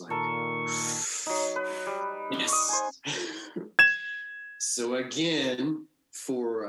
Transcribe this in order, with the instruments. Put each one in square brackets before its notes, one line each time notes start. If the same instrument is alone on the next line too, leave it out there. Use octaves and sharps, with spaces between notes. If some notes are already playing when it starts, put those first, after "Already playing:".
[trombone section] A#2 D#3 [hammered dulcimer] A4 A#4 [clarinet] C#6
[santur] F#3 D#4
B4
G3
C#6 D#6
C5 G#5
[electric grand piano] G#6 E7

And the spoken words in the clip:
like, yes. So again, for